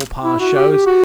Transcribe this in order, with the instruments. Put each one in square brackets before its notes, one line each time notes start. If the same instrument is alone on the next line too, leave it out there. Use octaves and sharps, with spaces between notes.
[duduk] E4
F#4
G4
G4
F#4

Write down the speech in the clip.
past shows.